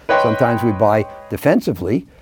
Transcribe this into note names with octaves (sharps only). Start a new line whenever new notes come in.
B4 C#5 D#5 G5 C6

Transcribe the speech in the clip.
Sometimes we buy defensively